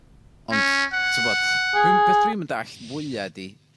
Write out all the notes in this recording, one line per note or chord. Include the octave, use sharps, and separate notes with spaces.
C#4
F#5
G#4